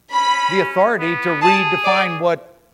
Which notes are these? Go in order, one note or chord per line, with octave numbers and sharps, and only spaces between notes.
C#4 B5
B3
G#4 A5
D5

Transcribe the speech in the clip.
the authority to redefine what